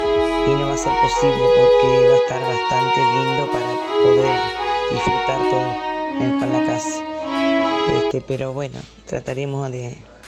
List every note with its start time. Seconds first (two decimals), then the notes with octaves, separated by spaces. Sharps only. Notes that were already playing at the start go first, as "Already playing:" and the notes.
Already playing: E4 G#4
0.81 F#4 A#4
1.18 G#4 B4
2.33 F#4 A#4
3.46 D#4 F#4
3.84 E4 G#4
4.21 F#4 A#4
4.60 G#4 B4
4.98 F#4 A#4
5.35 D#4 F#4
5.73 D#4
6.12 C#4
6.50 D#4
6.87 D#4
7.25 C#4 E4
7.63 E4 G#4